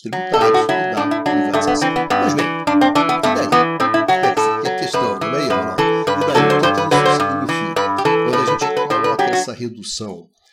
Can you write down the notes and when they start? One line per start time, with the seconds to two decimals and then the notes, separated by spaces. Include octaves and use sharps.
0.13 F#3
0.34 A4
0.41 A2 G4
0.54 F#4
0.69 F#3 E4
0.97 A2 D4
1.11 E4
1.26 F#3 D4
1.53 G2 A3
1.67 B3
1.81 E3 C4
1.96 B3
2.10 G2 B3
2.39 E3
2.67 G2 D4
2.81 C4
2.95 E3 D4
3.09 B3
3.23 G2 A3
3.52 E3 B3
3.80 A2 C4
3.94 E4
4.08 F#3 F#4
4.23 G4
4.37 A2 A4
4.65 F#3
4.93 F#2 B4
5.21 E3
5.50 F#2 B4
5.78 E3 A4
6.07 G2 B4
6.21 B4
6.35 D3 F#3 A4
6.50 C5
6.63 G2 C5
6.77 B4
6.91 D3 F#3 B4
7.05 C5
7.20 G2
7.49 E3
7.76 G2 B4
7.98 G4
8.05 E3 A4
8.33 A2 B4
8.48 B4
8.61 F#3 A4
8.77 B4
8.90 A2 C5
9.04 B4
9.19 F#3 G4
9.33 F#4